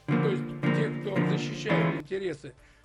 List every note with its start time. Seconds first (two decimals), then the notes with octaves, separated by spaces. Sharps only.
0.08 D3 F3 A#3
0.63 D3 F3 A#3
1.16 D3 F3 A#3
1.69 E3 G#3 C#4 F4